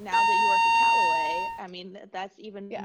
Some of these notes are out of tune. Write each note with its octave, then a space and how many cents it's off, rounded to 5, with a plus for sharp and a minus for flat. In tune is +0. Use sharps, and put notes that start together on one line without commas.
A#5 -25